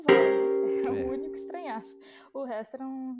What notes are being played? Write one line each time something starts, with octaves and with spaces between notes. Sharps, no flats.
C#4 G4 A#4 C5